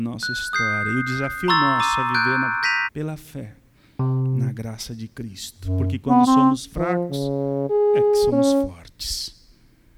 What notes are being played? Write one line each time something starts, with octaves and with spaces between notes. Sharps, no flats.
F#6
D#6 G6 C7
A#5 C6 C#6 E6 A6
A#5 D6 D#7
F#6 G6 D7
G6 A#6 B6 D#7 F7
C3
F#2
B3
C4
F3
C#3
G#4
C#4